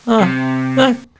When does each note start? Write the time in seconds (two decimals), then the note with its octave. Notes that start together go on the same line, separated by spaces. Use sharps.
0.20 C3